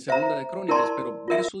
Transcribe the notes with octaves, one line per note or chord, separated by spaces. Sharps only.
C5 E5 A#5
E4 A#4 D5 A5 C6
F4 A#4 E5